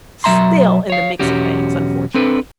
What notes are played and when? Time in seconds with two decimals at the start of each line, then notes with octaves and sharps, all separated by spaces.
0.24 B1 F#3 A#3 E5 A#5 C6
0.90 C#5 F5
1.19 B1 E2 C#4 F#4 G4
2.14 C4 D4 A4 B4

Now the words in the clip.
still in the mix of things, unfortunately.